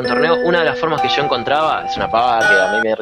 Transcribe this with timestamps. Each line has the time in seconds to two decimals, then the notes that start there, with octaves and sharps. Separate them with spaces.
0.04 B3 A6
0.98 A#2 G5
2.41 D5 D#5 G#5 F#6